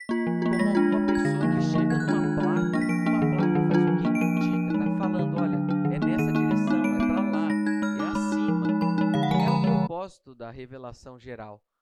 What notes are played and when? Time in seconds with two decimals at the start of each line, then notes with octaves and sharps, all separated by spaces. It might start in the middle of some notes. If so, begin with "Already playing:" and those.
Already playing: B6
0.09 A#3 F4
0.27 F3
0.42 A#3 F4
0.53 B6
0.59 G#3 A#6
0.75 D4 F4
0.92 G#3
1.08 D4 F4
1.15 G#6
1.25 D3 A#6
1.41 F3 A#3 D#4
1.57 D3
1.74 F3 A#3 D#4
1.90 D#3 G#6
2.00 F#6
2.08 G#3 D4 F4 G#6
2.24 D#3
2.40 G#3 D4 F4
2.56 F3 F6
2.73 A#3 D4 A#6
2.82 B6
2.89 F3 D7
3.06 A#3 D4
3.22 D#3
3.38 F#3 D4 F4
3.55 D#3
3.71 F#3 D4 F4
3.87 F3
4.05 A#3 D4
4.15 D7
4.21 F3 D#7
4.37 A#3 D4
4.53 F3
4.70 G#3 D#4
4.86 F3
5.03 G#3 D#4
5.19 D3
5.36 F#3 D4
5.53 D3
5.69 F#3 D4
5.85 D#3
6.02 A#3 D#4
6.18 D#3 D#7
6.35 A#3 D#4
6.51 G#3
6.67 B3 D#4
6.84 G#3 D7
7.00 B3 D#4
7.17 G#3
7.33 D#4
7.50 G#3 A#6
7.66 D#4 G#6
7.82 G#3 F6
7.99 D#4 D6
8.15 G#3 B5
8.32 D#4
8.48 F3
8.65 G#3 D#4
8.81 F3 B5
8.98 G#3 D#4
9.14 D3 F5
9.23 F#5
9.31 F3 G#5
9.35 G#3
9.40 A#5
9.47 D3 B5
9.64 F3 G#3